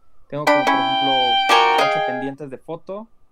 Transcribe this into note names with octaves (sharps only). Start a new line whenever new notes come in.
D4 G5 B5
C#4 E4
F3 D4 F#4 A#4 G#5
G#4 D#5 F5